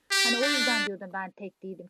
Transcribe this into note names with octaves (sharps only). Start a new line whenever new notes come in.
G4
D4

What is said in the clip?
Hani o yüzden diyordum ben tek değilim.